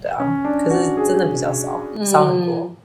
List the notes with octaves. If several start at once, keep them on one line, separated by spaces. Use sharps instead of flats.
C#4
D4
F#4
G#4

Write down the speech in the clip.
对啊，可是真的比较少，少很多。